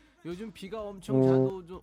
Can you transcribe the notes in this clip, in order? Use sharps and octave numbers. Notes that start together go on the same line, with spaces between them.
C3